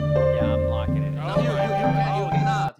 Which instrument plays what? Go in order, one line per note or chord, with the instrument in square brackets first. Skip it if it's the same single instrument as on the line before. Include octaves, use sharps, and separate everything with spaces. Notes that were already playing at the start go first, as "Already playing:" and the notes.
Already playing: [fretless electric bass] E2 D3 A3 D4 [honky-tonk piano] D5
[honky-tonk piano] C5
[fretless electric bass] E2 D3 A3 D4
D3 F3 C4
[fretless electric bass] D3 F3 C4 [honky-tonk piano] D5
[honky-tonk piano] G5
[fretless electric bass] D3 F3 C4 [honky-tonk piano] G5
[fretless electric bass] D3 F3 C4 [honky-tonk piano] G5